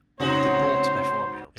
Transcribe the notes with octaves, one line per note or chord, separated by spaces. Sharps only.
G#2 C#3 C4 D#4 F#4 C5 C#5